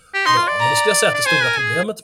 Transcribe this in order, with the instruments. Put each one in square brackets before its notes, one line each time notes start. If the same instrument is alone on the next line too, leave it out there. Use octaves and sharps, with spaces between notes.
[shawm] G4
[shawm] D#4 [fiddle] C6
[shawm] F4
D5
[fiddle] A#5
[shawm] D5
[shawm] C5 [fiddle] G#5
[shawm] A#4
G#4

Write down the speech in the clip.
bra. Men då skulle jag säga att det stora problemet